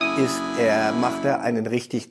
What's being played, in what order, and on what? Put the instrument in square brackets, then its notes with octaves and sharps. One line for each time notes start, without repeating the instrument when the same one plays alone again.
[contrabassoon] F#1 [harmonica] D3 G#5 B5 [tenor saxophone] E4 [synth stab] D#6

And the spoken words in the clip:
ist er, macht er einen richtig